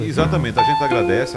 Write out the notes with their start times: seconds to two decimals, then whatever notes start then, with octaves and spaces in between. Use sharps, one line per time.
0.19 D#2
0.58 A5
0.91 F4